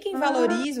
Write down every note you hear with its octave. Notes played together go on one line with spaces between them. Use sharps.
C4
D#4
E4
F4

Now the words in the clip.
quem valorize